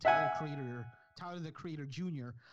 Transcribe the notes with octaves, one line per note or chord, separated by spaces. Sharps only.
E5 F#5 G#5